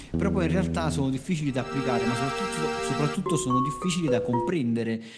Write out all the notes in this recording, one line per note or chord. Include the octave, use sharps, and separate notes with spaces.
E2
A#3 G4 E6
F#4
C#6
A4
B4
F4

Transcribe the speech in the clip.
però poi in realtà sono difficili da applicare, ma soprattutto, soprattutto sono difficili da comprendere.